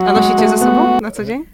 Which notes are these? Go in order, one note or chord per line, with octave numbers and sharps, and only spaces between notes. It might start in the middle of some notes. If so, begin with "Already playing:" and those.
Already playing: F#3 F#4
G#3
A3
B3 F#4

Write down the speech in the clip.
A nosicie ze sobą na co dzień?